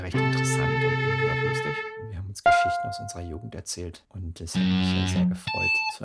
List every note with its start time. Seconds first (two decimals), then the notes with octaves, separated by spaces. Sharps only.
0.14 C3 A4
2.46 F5
4.55 F#2
5.48 A5